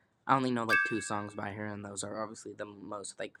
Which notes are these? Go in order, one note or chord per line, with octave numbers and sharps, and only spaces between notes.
D6 G6 G#6 C#7 E7